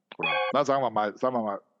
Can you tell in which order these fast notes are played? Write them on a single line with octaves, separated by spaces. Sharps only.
G#5 C#6 F#5 C5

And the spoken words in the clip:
Oder na, sagen wir mal, sagen wir mal